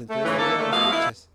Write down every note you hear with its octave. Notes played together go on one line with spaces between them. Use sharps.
A3
G#2 C#3 E3
A#3 A4
A3
B2 F3 E4 D#5 F5
E4